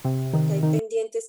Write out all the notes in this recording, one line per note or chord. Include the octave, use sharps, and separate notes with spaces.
C3
D#3
D#3